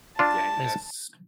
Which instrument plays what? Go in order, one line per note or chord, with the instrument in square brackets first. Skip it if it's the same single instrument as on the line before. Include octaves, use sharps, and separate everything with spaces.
[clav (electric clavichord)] D4 F4 [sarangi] A5